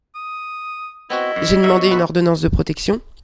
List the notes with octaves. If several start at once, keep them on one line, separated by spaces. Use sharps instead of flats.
D#6
B3 C4 E4 F#4 D#5
F#2
G2 F#3 B3 F#4 E5
A#1 B4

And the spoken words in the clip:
J'ai demandé une ordonnance de protection